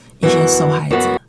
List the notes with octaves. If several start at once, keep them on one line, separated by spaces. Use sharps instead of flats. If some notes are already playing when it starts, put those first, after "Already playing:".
F#2 E3 B3 F#4
F#2 E3 B3 F#4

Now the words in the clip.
一些受害者，